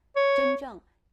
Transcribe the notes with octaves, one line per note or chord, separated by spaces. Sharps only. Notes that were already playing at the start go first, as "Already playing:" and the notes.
C#5